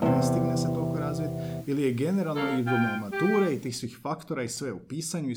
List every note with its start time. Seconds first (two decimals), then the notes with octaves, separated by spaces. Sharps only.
0.02 E2 C3
2.35 A#3 D4 F4 A4 A#4 F5
2.66 F4 G5
3.13 G4